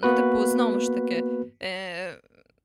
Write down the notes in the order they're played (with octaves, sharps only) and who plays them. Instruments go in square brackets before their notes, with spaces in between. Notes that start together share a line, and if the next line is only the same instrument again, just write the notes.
[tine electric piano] A#3 B3 F#4 B4